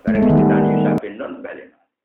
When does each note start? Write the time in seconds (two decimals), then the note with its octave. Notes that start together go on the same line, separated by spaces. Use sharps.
0.08 A3
0.15 G#3
0.22 B3
0.30 D#3
0.37 G3